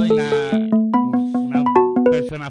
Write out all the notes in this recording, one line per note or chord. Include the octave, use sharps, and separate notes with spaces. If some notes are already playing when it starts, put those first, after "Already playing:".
Already playing: A3
A4
A4
A3
A3
B3 B5
B3
B3
B3
B5
F#4 A5
B3
B4